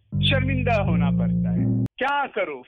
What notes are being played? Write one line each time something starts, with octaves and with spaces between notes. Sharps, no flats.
A1 G2 D3 G3
C2 A#2 F3
A#2 G3 C4